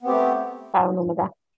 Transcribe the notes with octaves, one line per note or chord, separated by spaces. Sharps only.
A3 B3 C4 G4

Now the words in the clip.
Det er jo noe med det.